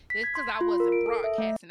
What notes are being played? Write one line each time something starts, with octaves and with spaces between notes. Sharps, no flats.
B6
G#6
C6
C6
F4
A#4
D7
A4
E5
A3